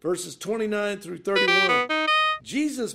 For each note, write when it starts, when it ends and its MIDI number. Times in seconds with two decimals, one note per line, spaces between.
1.36 1.46 71
1.48 1.68 67
1.69 1.82 59
1.90 2.04 63
2.08 2.33 75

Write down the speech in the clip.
verses 29 through 31. Jesus